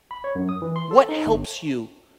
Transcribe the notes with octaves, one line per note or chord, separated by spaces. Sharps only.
B5
C#5
F#2
D#6
E3
C6
A4
D#4
G1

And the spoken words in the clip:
What helps you